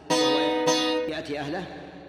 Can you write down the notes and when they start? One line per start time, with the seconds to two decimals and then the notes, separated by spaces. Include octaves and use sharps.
0.10 B3 D#4
0.66 B3 D#4